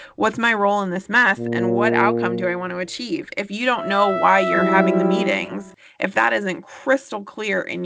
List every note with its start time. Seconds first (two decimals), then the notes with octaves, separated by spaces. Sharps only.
1.38 A#2
3.78 E5
4.54 F#3 G3 E4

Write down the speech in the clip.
what's my role in this mess and what outcome do I want to achieve? If you don't know why you're having the meetings, if that isn't crystal clear in